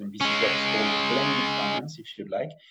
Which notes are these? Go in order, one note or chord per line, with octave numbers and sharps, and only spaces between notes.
G#3 C#4